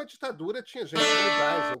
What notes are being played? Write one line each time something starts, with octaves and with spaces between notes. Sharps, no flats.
A3 D4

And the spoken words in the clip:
a ditadura tinha gente como Geisel,